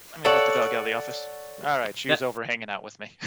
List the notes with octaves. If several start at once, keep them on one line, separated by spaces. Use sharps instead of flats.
A4 C#5 D5 F#5